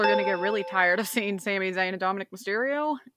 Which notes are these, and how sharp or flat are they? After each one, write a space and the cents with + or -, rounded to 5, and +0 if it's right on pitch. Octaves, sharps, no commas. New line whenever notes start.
C5 +0 A5 +0